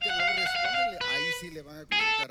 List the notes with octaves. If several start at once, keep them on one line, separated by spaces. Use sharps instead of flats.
F5
F#5
F5
F#5
F5
F#5
F5
F#5
F5
B4
G#4
A4